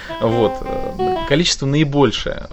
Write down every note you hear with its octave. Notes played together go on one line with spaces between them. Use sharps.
E4
C4
C4
F#4
E4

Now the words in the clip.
вот, э, количество наибольшее.